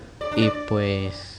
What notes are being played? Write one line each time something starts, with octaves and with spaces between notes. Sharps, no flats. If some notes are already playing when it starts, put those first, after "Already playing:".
D5
D4
D5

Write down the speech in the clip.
Y pues